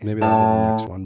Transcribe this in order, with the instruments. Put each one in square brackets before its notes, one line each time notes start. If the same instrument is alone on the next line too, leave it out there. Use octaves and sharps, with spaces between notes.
[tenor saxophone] A2 [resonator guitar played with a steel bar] C#5 A5